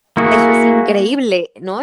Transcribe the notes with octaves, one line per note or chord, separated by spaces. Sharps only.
A#3 E4 F#4 G#4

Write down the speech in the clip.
eso es increíble, ¿no?